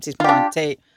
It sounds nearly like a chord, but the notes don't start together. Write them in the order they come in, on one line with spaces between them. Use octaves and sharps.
F4 G4 D4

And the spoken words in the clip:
Siis mua se ei